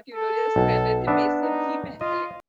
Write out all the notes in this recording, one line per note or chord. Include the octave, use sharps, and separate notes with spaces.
A4
B1
B3 D4 E5
D#4
F4 D#5